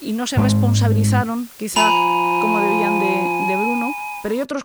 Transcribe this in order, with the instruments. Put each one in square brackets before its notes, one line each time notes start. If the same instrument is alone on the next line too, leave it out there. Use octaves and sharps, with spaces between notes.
[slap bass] G#2 G#3 A3 C4
[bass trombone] F3 [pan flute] G#5 [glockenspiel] A#5 B5 F7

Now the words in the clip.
y no se responsabilizaron quizá como debían de, de Bruno, pero hay otros